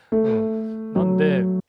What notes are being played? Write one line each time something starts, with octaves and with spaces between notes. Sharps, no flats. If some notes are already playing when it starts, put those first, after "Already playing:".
A3
F#3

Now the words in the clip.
うん、なんで